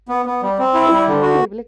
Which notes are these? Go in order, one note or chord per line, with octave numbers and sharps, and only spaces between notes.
B3
B3
G3
C4
E4
G3
D3
F#4